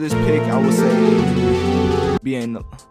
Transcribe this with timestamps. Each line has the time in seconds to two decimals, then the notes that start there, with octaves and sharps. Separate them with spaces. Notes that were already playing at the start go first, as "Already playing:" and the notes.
0.10 A#2 F3 A3 A#4
0.64 A4
0.78 G4
0.92 G4
1.05 G#4
1.18 F2 C#3 F#3 B3 F#4
1.36 A4
1.54 G4
1.72 G4
1.91 G#4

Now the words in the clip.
this pick, I would say being